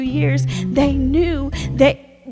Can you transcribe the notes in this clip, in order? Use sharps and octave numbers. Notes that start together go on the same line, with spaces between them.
C3 C4
F#3 B3
D#1 D#3
C2 D3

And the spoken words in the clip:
years. They knew that